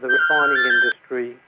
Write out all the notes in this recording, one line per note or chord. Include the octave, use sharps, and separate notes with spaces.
G6
F6
G6
F6
A6
G6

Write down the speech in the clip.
the refining industry